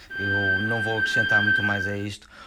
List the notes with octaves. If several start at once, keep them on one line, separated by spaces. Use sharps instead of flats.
G6
G6